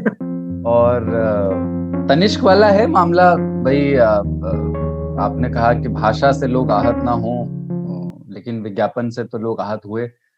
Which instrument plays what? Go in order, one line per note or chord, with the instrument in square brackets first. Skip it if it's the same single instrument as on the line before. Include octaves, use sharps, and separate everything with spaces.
[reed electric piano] F3 C4
F#2
F#2
F3 C4
F#2
C4
F3
F3 C#4
F#2 D#4
F#2 C#4
F3
F3
F3
D#2 D#4
D#2
D#2
D#2 G#4
C#5
D#2
D#3
C4
D#2
D#3
D#3
D#3 C#4
D#3
C#4
C4
D#2 C#4
F3
C#3
F3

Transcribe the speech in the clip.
और तनिष्क वाला है मामला भाई आपने कहा कि भाषा से लोग आहत ना हो लेकिन विज्ञापन से तो लोग आहत हुए।